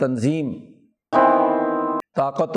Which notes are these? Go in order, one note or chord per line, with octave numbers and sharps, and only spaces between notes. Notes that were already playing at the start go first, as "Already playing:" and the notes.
D#3 E3 B3 C4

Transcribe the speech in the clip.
تنظیم طاقت